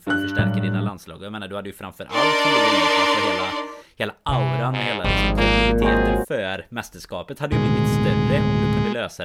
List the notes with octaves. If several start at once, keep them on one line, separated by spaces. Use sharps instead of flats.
G2 F#6
A2 F#3 G3
D4 D#4 A#4 D5 C6
C3 E3
G#2
G#1 G#2 F3 G3
A#2 A#3
F#3 G#3 C4 G#4
D1 B2 D#3 G#3